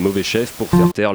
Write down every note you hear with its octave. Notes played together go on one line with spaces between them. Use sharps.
F3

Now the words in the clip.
mauvais chefs pour faire taire